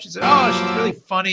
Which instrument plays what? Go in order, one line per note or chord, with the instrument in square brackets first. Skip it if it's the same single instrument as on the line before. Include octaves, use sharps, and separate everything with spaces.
[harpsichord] G2 F#3 [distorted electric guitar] A#2 [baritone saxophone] F3 [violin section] D6 E6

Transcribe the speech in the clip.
She said, "Oh, she's really funny.